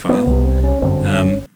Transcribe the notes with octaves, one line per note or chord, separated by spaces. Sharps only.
B3
C2 C3 B3
C4
C#4
G1 F#2 D3 C4
C#4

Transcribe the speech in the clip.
verhaal. Ehm,